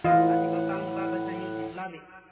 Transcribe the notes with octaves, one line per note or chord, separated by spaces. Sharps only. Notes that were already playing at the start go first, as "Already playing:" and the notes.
A2 E3 F4 D#5 F#5